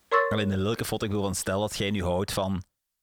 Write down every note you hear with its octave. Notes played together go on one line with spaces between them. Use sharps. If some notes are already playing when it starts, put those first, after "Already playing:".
A#4 C#5 C6 C#6 E6 A6